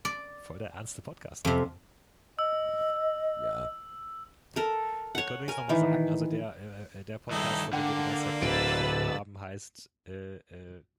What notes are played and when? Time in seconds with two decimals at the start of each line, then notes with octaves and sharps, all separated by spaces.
0.05 D5
1.45 F2 C3
2.39 D#5 E6
4.56 A4 A#4
5.15 C#5 F#5
5.48 A#4 G#5
5.69 D#3 E3
7.31 G2 D#3 D#4 E4 A4
7.73 D3 A#3 F#5 G5
8.41 D1 B4 E6 A6 D7